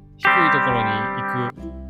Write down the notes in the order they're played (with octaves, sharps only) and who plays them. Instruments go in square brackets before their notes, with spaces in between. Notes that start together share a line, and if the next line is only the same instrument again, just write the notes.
[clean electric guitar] G3 C4 G4